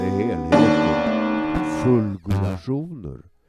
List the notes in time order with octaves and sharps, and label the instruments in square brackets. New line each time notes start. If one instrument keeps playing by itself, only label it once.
[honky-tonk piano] D#2 D4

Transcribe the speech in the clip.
helheter. Fulgulationer,